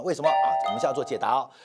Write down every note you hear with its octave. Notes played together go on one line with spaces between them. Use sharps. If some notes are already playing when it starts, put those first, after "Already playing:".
D5 E5 G5 A#5
F5 D#6 G7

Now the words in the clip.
为什么啊？我们现在做解答哦。